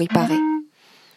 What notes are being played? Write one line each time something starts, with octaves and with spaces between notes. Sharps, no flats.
A3
A#3
D#4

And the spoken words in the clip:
y parer.